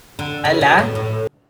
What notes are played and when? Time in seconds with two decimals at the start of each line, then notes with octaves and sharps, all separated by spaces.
0.19 D3
0.45 C#3
0.61 B2
0.79 A2
0.95 A2